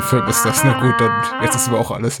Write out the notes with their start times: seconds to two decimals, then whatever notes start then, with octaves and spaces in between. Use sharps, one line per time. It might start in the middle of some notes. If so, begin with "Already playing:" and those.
Already playing: G3
0.28 C4
0.33 A#3
0.45 C4
0.57 D#4
0.70 C4
0.81 A#3
1.31 C4
1.39 D#4
1.49 C4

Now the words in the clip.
Film ist das. Na gut, dann jetzt ist mir auch alles